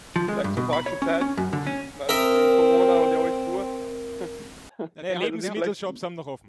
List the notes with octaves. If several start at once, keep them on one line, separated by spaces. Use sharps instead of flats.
F3
G#3
G2
B2
B5
C#5
C#4
C#4
F#2
D3
C#4
C4 A#4 D#5 E5